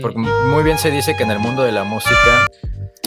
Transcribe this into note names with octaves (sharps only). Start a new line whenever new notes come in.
A#4
G#5
D5 F6